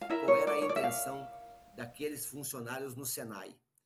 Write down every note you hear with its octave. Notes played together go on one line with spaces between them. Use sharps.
F5
E4 A#4 E5
C#5
D5
C#5
D5
E5
F5